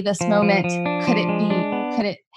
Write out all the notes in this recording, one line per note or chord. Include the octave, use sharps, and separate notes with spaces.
F3
F3
F3
D4
F3
G#3
D4
B3